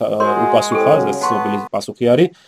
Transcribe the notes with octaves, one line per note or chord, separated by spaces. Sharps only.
G#3 F#4 G#4 A#4 C#5 C6
A2 C4 G4 A4
C#3 F#3 C#4
B3 F#5 A5 C6 C#6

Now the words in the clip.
უპასუხა, ეს ცნობილი პასუხი არის,